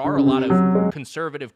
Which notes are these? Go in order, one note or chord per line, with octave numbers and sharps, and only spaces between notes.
D3
C#3
C3
F#3
G#3